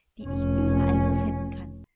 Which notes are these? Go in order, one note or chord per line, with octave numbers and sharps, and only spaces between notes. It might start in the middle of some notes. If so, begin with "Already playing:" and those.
F1 C#4